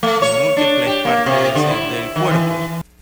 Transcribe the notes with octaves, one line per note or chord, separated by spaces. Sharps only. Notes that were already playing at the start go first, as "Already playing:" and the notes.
A3
C#5
D4
G4
A#3
C3
D3
E4
D#3
E3